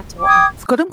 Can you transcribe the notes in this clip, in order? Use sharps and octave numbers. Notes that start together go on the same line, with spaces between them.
G5 D6 D#6 G#6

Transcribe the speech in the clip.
את רואה? אז קודם